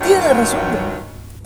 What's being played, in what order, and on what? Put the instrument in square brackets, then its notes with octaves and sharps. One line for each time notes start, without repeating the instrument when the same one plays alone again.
[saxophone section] G2 A#2 D#3 F#3